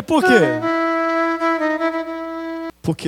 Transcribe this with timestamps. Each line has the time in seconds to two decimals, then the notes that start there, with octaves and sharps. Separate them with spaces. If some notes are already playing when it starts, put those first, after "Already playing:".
0.21 F#4
0.41 D#4
0.60 E4
1.40 E4
1.59 D#4
1.79 E4
1.92 E4
2.06 E4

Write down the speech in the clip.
Por quê? Porque